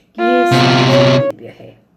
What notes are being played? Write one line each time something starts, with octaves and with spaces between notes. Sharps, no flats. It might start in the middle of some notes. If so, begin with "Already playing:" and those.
F4
C3 B3
C#5